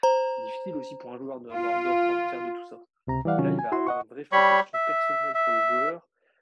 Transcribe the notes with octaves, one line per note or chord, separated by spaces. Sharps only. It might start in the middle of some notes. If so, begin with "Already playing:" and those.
C5 A#5
F4
C#2 C3 A#5
E3 G3 D5 F5 F#5
C3 D#3 F#3 C#4 F4
G#5
E4 F#4 C6
D#5 F#5 C#6
G3 C#5 B5 C#6
E5
E5